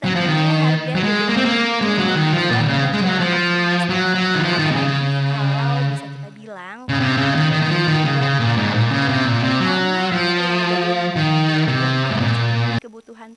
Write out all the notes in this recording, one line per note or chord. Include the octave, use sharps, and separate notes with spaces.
F#3
F3
D#3
F#3
G#3
A#3
C4
A#3
G#3
F#3
D#3
F3
A#2
D#3
C#3
G#3
F#3
F3
F#3
F#3
D#3
F3
D#3
C3
C#3
C#3
C3
C#3
D#3
D#3
D#3
F3
D#3
C#3
C#3
A#2
G#2
A#2
C#3
C3
A#2
C3
F#3
F3
D#3
C3
G#2
A#2